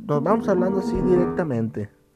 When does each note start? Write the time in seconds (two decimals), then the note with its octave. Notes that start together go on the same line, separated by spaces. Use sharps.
0.14 A#3
0.29 E2
0.43 E2
0.57 A#3
0.72 E2
0.87 A#3
1.01 E2
1.16 E2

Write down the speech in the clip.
nos vamos hablando así directamente.